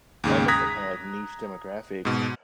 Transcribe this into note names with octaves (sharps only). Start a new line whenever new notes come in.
D#2 G#2 C#3
A#5 D#6 F#6 G#6 A#6 B6
G#2 B2